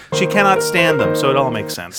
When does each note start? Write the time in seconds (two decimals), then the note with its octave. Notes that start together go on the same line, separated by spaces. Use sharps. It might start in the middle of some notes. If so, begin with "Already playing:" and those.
0.12 D#3 A#3 D#4 C5
0.34 C5
0.56 A#4
0.78 C5
0.88 A#4
0.99 D#3 A#3 D#4 C5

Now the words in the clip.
She cannot stand them, so it all makes sense.